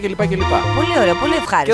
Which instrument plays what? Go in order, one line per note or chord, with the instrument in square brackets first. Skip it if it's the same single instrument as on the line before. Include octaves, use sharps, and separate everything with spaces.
[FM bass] E3
[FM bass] E2 [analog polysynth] F4 A#5 D6
[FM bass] G#2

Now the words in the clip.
κλπ, κλπ. Πολύ ωραίο, πολύ Και ευχάριστο.